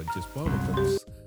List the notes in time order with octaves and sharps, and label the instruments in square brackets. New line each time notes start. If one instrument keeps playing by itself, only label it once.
[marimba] A#5 F6
[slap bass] C2 F#2
[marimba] G4 C6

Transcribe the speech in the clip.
антиспама, как, с-